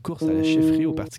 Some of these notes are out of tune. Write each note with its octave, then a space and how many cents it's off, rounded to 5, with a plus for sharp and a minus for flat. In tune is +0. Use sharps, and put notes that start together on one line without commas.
D#3 +30